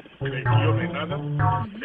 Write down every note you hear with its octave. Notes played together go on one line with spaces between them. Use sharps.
C#3
B2
A2 D3
F3
D3
G#2